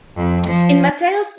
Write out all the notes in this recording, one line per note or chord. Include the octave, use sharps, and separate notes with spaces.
F2
F3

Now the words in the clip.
In Matthäus